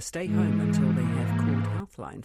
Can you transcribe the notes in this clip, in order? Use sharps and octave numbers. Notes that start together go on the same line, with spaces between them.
G#2 E3 G#3
A#3